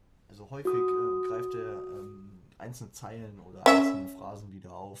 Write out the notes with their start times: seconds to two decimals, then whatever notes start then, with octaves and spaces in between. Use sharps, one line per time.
0.65 F#4 D#6
3.66 C#4 E5